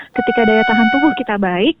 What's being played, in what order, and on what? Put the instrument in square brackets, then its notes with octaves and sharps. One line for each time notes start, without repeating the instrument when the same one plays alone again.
[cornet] F#5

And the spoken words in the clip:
Ketika daya tahan tubuh kita baik,